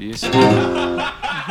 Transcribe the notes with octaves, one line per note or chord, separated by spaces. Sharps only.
F2
C3
G#2
F2